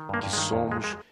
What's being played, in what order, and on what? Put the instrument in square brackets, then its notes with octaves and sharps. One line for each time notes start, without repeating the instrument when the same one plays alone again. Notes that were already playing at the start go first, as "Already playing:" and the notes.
Already playing: [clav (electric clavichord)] D#3
G2 A#3
G2
G#3
D#3
F2
F2 G#3
G#3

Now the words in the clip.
que somos